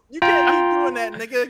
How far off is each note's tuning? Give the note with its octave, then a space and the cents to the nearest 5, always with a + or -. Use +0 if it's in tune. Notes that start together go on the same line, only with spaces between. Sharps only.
F4 +0 G5 +0 A#5 +30